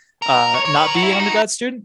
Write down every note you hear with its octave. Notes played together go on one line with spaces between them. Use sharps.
A#4
C#5
C#5
B4
A#4
F#4
E4
F#4
D#4